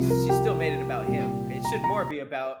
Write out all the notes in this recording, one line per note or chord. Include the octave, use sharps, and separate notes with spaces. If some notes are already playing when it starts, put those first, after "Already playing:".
Already playing: C2 C3 F3
A#4
G4
C2 A#2 G3
A#5
A#5